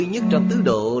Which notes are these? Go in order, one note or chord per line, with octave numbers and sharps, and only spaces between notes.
F#3 A3